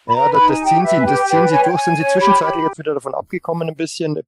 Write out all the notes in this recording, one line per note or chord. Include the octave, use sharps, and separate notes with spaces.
B5
B4 A#5
B5
D#4
G#5
G4
G5
B4 E5
G#5
G4 G5
B4 G5
C#5 G#5
G5
C#5 G#5
C#5
G4 B5
G4 B5